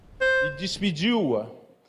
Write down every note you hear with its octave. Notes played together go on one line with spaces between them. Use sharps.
C5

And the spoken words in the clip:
e despediu-a,